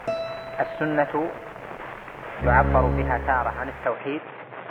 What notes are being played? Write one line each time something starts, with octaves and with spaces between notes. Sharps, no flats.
E5
C#2 C#3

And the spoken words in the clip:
السنة يعبر بها تارة عن التوحيد.